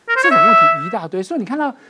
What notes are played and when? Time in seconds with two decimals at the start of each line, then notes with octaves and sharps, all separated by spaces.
0.09 A#4
0.16 C5
0.24 C#5
0.31 E5